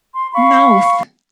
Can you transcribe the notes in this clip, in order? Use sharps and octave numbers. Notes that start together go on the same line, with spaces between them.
C6
F5 B5 C#6